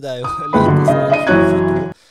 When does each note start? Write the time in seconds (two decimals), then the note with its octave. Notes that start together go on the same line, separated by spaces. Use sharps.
0.24 D#6
0.53 G1 A#2 G#3 B4 G5 B5
0.66 D3 F#3
0.88 C#3 D#5
1.10 D4 D#5 D#7
1.27 F#1 E3 F#3 C#5 F#6 G#6